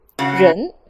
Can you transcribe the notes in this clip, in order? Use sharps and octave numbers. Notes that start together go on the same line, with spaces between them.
C#3 F#4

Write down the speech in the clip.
人